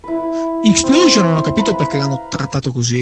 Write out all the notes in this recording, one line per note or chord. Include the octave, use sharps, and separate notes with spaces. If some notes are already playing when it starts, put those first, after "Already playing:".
E4 B4
C4
C5
B4 A#5 B5
F5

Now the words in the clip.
Explosion non ho capito perché l'hanno trattato così.